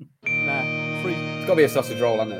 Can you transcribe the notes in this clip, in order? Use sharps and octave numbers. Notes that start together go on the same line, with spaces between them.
A#2 D#3 D#5 D7
A#2 C5